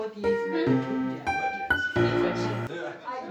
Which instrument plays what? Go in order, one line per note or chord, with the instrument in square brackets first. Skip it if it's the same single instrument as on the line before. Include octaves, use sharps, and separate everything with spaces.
[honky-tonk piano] A#4
C3
G5
F#6
A#1